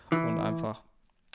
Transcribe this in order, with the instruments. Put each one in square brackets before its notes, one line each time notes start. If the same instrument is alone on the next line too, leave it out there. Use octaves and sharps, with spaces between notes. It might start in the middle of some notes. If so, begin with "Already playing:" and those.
[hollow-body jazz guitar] E3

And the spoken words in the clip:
und einfach